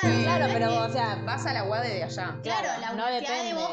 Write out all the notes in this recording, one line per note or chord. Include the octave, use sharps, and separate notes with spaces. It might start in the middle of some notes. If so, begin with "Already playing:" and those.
A2 C3 A#3 C5 D#7